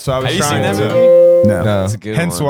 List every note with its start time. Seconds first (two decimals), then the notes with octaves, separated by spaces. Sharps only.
0.21 B2
0.44 C3
0.67 D#3
0.90 F3